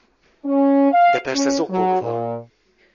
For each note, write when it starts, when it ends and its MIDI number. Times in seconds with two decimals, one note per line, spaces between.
0.45 0.91 61
0.92 1.18 77
1.34 1.57 61
1.69 1.98 54
2.02 2.37 46